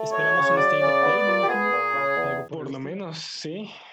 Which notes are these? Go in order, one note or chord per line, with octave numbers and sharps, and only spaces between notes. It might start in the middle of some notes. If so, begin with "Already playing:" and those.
Already playing: A3
F#3 C#5
C#3
F#3 D5
C#3
B3
A#2
G4
B3 G#4
A#2
C#3
E2